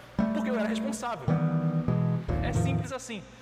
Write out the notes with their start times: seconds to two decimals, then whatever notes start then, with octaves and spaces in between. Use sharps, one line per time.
0.19 G3 A3
1.28 D#3 E3 G3 B3
1.88 B2 E3 G#3
2.28 D1 A#1 D#2 A#2
2.54 E2 A2 D#3 F3